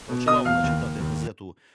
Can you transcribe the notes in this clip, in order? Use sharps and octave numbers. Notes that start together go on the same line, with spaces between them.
B2
B2 D#5 D#6
E2 F5 F6
D#2
D#2
D#2